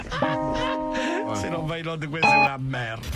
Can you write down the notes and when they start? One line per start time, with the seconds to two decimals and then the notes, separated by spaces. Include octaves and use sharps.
0.22 C4 D#4
2.24 A3 D4 G#5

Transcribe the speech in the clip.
Se non vai in onda, questa è una merda.